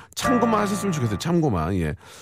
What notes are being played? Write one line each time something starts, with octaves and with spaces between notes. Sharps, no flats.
A#1 D5 F5 D6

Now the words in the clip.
참고만 하셨으면 좋겠어요. 참고만 예.